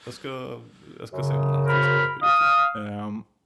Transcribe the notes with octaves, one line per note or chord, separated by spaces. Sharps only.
F#2 C#3
A#4 C5 B5
F5 D#6